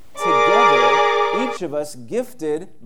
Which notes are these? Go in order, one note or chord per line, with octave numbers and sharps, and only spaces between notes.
G#4 A#4 D5 D6